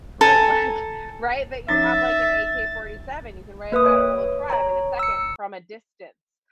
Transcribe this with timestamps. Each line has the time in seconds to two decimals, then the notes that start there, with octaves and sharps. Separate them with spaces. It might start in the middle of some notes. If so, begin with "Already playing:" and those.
0.21 A4 G#5 A#5
1.68 F3 C#4 D#4 E5 A6
3.72 A#3 B4 E5 D#6
3.86 C#5
4.50 C#5 A#5
4.99 E6 C#7